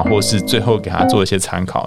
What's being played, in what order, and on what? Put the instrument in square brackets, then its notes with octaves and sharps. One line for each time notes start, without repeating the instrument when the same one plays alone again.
[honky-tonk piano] G#1 C7
[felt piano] C4 F#5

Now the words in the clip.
或是最后给他做一些参考？